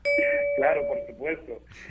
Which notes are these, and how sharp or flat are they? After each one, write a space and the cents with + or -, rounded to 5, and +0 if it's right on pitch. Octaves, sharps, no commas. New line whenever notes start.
D5 -40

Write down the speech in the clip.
claro, por supuesto.